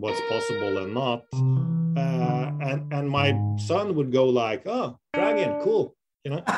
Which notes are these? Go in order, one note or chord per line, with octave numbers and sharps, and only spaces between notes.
A#4
C3
E3
D3
G#2
D4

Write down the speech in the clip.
what's possible and not uh, and and my son would go like, "Oh, dragon, cool," you know,